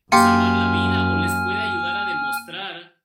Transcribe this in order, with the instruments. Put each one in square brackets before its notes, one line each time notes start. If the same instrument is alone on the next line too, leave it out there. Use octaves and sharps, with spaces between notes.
[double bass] F#2 [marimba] A#3 [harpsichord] F4 G4 [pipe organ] G#5 F6